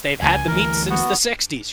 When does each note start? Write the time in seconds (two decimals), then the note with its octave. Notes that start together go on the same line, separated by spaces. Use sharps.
0.22 C#2 G#5
0.48 D2 E3 A#4
0.90 B3 F#4